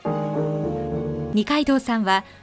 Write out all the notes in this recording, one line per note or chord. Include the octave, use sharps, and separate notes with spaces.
D#3 G#3 D4 G#4
D#3 G#3 D4 G#4
D#2 D3 F3
D#2 D3 F3